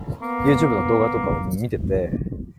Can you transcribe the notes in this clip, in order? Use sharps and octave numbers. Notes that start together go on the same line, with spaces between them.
A#3 B3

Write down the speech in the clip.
YouTube の動画とかを見てて、